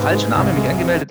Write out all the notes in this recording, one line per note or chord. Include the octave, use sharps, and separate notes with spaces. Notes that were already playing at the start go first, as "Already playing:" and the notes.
Already playing: G#2 C3 B3
G#3
C2
G#3
C3